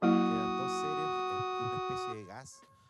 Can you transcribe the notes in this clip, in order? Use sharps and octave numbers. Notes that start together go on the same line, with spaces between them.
F#3 A#3 E4 F#4 D#6